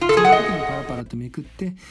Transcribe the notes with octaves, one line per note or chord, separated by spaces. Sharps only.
F4
A4
G#4
F#5
D#5